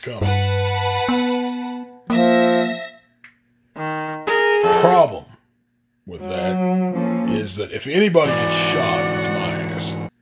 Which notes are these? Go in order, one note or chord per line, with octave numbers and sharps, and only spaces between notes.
G2 B4 F#5 A5
B3
F3 A#3 E5 A#6
D#3
G#4 A#4
F2 A4
F#3
F3 A#3 C#4 A4
G#2 E3 F#4 D5 F#5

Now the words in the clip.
coming. Problem with that is that if anybody gets shot, it's my ass,